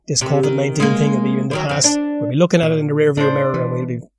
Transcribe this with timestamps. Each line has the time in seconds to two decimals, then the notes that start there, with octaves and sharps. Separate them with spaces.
0.21 C3
0.43 D#3
0.80 G#3 A#3
1.51 D3 D#3 F#3
1.69 F2 C4
1.84 D4
2.62 A#2
3.17 A2 D4 C5
3.54 E3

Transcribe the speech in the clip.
This COVID 19 thing will be in the past. We'll be looking at it in the rearview mirror, and we'll be